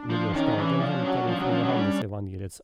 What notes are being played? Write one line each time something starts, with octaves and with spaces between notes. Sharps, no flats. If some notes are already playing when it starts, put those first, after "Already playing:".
Already playing: D4
F3
D#3 C#4
E3
F3
F#3
F3
F#3
F3
F#3
G#3
G3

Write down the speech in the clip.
nyårsdagen hämtar vi från Johannes evangeliets